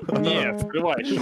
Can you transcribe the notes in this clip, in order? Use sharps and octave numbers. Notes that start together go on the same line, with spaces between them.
G#3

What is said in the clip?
Ні, скривай, що?